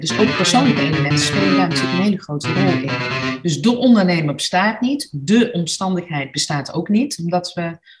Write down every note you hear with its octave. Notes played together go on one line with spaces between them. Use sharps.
A#2
C3
D3
B2
F3
E3
D3
C#3
C#3
D3
D3
C#3
D3
C#3
C#3
C3
B2
C#3
C3
B2
B2
C3
C3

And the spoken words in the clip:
Dus ook persoonlijke elementen spelen daar natuurlijk een hele grote rol in. Dus de ondernemer bestaat niet, de omstandigheid bestaat ook niet, omdat we